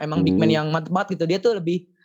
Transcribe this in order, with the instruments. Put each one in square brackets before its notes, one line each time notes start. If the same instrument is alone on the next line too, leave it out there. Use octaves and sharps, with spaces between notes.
[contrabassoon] F#2
F#2
A2